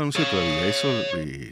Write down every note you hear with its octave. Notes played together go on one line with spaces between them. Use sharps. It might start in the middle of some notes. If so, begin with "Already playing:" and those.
C#5 F5